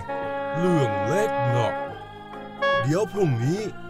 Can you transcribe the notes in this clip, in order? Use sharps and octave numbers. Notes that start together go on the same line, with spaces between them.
C#4
C#5